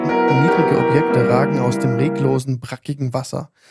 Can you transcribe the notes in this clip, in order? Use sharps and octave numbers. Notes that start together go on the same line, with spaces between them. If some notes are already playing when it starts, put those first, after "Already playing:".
Already playing: F#3 B3 E4
A#4
A#4
F#3 B3 E4 G4
A#4
C#3 G3 A#3 E4
C#3 G3 A#3 E4